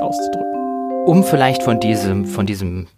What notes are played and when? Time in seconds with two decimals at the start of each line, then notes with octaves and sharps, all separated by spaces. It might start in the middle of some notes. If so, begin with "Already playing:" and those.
Already playing: D4 D5 F5
0.19 G4
0.54 C4
0.90 C5
1.26 F5
1.62 F4
1.98 G3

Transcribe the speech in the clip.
auszudrücken. Um vielleicht von diesem, von diesem